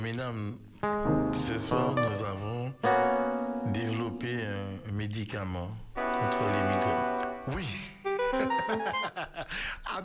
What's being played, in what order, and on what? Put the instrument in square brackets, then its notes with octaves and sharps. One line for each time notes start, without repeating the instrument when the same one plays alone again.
[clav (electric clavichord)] G#3
[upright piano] D#2 C3 D#3
[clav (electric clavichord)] B2 [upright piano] D#3
[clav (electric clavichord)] D5
[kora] A#3 B3 C#4 F#4
[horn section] B3 C#4 E4 F#4 G4
[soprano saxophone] G4
B4
C4
A#5
A3
G#5
C6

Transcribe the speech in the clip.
mesdames, ce soir, nous avons développé un médicament contre les migraines. Oui. ah